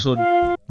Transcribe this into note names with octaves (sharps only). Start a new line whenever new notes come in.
F4 F5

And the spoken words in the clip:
so ein